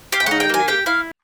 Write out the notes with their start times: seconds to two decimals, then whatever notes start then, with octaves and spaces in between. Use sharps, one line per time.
0.12 G4 F5
0.20 G5
0.26 D#4 F#5
0.40 G5
0.49 A#3 G#5
0.68 G4 G5
0.86 E4 F5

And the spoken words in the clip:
R.I.P.